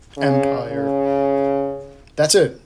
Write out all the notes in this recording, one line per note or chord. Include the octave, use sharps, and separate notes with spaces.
C#3
C#3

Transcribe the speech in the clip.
Empire that's it.